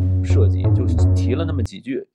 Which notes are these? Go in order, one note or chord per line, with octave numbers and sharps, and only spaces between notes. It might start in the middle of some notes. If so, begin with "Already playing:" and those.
Already playing: F#2
F#2
A2
G#2
F#2
E2
F#2